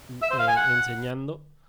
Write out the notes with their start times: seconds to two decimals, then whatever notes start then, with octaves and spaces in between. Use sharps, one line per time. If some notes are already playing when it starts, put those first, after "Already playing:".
0.22 E5
0.31 C5
0.39 F5
0.48 G#5
0.56 F#5